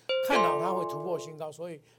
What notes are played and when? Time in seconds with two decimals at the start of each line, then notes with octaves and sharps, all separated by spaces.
0.09 C5
0.32 F4 A4 D5 E5 G#5 C6